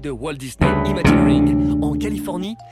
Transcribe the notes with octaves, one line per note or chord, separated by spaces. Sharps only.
D2 C#3 G3 B4
D2 C3 E3 F#3 G#3 A3 D4